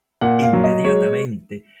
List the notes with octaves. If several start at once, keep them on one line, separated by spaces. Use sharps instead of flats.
A#2 F#5
F5
F#3
D#5
G#3 C#5